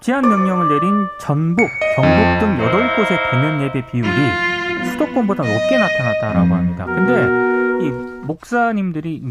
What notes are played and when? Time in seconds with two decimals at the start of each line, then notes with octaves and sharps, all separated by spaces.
0.23 D5
1.59 C#7
1.81 D#5
2.03 F2
2.59 A#3 D#4 E4 A#4 C5
4.04 F4
4.80 B3
5.44 D#5
6.28 F2
6.87 B3 F#4 A#4